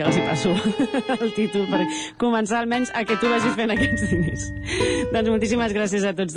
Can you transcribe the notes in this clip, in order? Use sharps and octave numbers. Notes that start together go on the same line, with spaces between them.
G#2 C3 A3 C4 G#4 A4
D#4
G4
E4 G4 D5 E5
D4 E4 F4 B4 C5
D3 D#3 G3 D4 A#4
A1 D2 G2 D4 A#6
B4